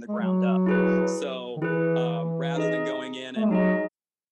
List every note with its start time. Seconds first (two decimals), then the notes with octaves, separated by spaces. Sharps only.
0.08 G#3
0.20 F#3
0.66 E4 G#4 B4
1.57 D#3
1.61 E3 E4 G#4 B4
2.56 D#4 G#4 D#5
3.36 A3
3.43 G#3
3.50 F#3 D#4 G#4 D#5